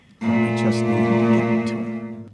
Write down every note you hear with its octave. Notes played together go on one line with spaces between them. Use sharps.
A#2 A3